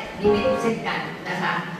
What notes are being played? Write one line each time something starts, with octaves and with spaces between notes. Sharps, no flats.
A#3 C#4 G4 G#4
C5